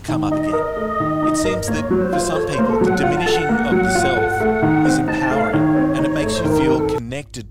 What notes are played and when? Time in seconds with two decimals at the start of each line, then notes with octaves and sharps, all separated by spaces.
0.08 D#3
0.31 D#4 D#5
0.53 A#4
0.77 A3
1.00 D#3
1.22 D#4
1.45 A#4
1.67 A#3 C#5
1.91 F#3
2.01 C5
2.13 F4
2.24 C5
2.35 A4 C#5
2.53 C5
2.58 A#3
2.70 A4
2.81 F#3
2.87 F#5
3.03 F4 F#5
3.17 A5
3.26 A4 F#5
3.49 A#3
3.72 F#3
3.95 F4
4.17 A4
4.40 A3
4.62 D#3
4.85 C4
5.07 D#4 A5
5.31 A3 F5
5.53 D#3 C#5
5.76 C4
5.99 D#4
6.22 A3
6.36 C5
6.44 D#3 A#4
6.67 C4
6.79 A4